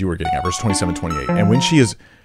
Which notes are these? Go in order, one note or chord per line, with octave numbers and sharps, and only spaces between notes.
F#5
C#6
D4
E6
F3
A#5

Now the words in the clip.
you were getting at, verse 27, 28. And when she is,